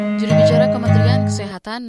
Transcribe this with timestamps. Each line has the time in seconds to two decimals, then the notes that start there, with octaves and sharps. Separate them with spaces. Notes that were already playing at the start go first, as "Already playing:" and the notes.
Already playing: G#3
0.29 G#2 D#3
0.85 G#2 D#3